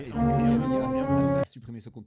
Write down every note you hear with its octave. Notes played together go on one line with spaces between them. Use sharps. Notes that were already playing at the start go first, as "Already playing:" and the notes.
D2 C#3 A#3
C4
F2 C#3 C#4